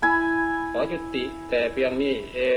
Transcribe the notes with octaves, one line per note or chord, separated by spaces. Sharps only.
E4 G#5 B5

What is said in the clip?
ขอจุติแต่เพียงนี้เอ